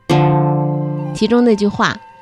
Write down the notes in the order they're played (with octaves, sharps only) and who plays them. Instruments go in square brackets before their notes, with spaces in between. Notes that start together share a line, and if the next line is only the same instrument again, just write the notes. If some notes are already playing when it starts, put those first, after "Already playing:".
[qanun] D3 F3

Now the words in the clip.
其中那句话